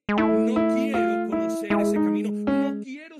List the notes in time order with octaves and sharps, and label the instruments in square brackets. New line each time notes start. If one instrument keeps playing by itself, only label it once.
[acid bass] G#3
[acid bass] A3 [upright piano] E4
[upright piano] E4
F4
E4
[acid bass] G#3 [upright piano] E4
[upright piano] D#4
C#4